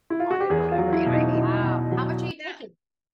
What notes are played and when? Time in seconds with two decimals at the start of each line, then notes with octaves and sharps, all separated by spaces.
0.10 E4
0.20 F4
0.31 F#4
0.40 G4
0.50 E2 G#4
0.71 F4
0.78 F#3
0.93 E4
1.06 B2
1.14 D#4
1.35 B2 E4
1.63 B2
1.92 F#3